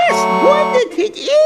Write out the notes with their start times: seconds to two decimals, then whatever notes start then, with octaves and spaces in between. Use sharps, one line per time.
0.09 F#3 A3 C#6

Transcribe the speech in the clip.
Ezt mondod, hogy